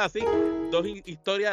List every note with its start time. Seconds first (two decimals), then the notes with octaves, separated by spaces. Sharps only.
0.20 A#4
0.26 G#4
0.33 E4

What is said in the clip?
así, dos historias